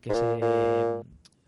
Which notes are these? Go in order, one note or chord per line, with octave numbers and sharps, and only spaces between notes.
G#2
A#2
A#2